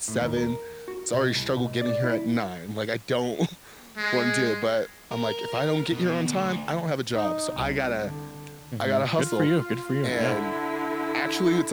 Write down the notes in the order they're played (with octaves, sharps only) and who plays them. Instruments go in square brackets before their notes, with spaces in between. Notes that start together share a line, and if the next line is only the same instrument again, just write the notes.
[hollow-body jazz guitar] A2
D#2
A#4
F#4
B2
C2
B2
D5
E4
[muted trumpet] G#3
[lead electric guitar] A#4
B2
D2
[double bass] D#4
C2
D3
[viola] F4
D3 E4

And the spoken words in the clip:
seven. It's already struggle getting here at nine. Like, I don't want to do it. But I'm like, if I don't get here on time, I don't have a job. So I gotta, I Mhm. gotta hustle. Good for you. Good for you. yeah. And actually, it's